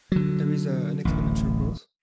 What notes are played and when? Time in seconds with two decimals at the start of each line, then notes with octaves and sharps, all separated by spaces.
0.12 D3 F#3
1.05 D1 A1